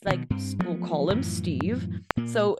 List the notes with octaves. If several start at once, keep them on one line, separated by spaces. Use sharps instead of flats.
B2 D#3 F#3
G2 C4
F3 F#3 A3 B3
F#2 A2 E3 F3
A#2 A#3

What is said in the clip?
like, we'll call him Steve. So